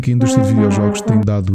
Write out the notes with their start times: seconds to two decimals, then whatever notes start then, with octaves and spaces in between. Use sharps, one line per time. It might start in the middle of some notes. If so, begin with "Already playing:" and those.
0.20 C4
0.31 C4
0.56 G#3
0.68 G3
0.80 G#3
1.05 A3